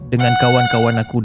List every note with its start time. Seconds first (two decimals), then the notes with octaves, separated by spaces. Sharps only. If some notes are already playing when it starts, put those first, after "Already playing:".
0.19 F#5